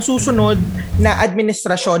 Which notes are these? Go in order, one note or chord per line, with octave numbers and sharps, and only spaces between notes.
G#2
A2
F#2
F2
F2